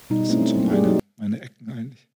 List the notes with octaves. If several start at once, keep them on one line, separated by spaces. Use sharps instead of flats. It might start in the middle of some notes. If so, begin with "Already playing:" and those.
B2 G3 D#4
A3 C4 C#4 E4
C4
G3 A#3
A#3 G4 G#4 D5
F#3 G3 D#4